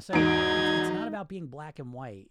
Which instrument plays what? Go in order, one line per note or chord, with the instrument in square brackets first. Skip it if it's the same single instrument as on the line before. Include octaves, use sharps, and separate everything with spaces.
[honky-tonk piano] E2 G#2 D7 [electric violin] D#4 [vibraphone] F#4 [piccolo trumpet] G#6